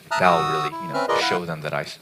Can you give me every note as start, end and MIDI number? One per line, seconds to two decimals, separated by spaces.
0.11 0.19 76
0.11 0.19 81
0.11 0.19 82
0.11 0.19 87
0.11 0.19 89
0.11 0.19 90
0.23 0.67 66
0.23 0.67 87
0.23 0.67 88
0.72 0.93 64
0.94 1.06 60
0.94 1.06 61
0.94 1.06 71
0.94 1.06 76
0.94 1.06 89
1.08 1.19 65
1.08 1.19 68
1.08 1.19 70
1.08 1.19 71
1.08 1.19 74
1.08 1.19 75
1.21 1.37 64
1.21 1.37 77
1.21 1.37 78